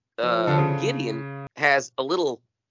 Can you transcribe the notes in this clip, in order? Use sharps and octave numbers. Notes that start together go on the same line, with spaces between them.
F3
D3
C#3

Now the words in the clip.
Uh, Gideon has a little